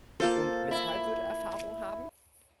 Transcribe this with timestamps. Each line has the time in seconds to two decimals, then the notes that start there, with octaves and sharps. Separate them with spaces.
0.20 A#3 F4 A4 C5
0.71 E4